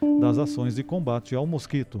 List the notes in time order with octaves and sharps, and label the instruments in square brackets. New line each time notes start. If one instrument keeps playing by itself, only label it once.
[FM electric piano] D4